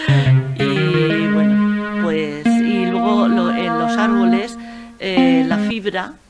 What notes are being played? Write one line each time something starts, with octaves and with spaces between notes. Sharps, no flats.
C#3
C3
C#3
D#3
D#3
G#3
A#3
C4
G#3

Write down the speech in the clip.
y bueno, pues, y luego en los árboles la fibra